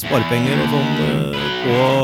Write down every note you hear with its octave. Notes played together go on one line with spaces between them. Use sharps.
E2
D#2
F#3 B4
D3 G#3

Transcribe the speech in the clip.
sparepenger og sånn eh, på,